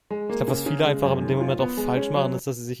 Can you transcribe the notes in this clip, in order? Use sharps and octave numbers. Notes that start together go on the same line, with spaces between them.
G#3
A#3
C#3
C#3
G#3
F#2
D#3
F4
B3
G#3
C#4
F#3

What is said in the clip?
Ich glaube, was viele einfach in dem Moment auch falsch machen, ist, dass sie sich